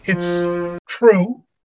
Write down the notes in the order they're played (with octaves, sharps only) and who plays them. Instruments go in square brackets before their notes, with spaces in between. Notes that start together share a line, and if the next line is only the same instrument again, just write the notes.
[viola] F3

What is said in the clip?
It's true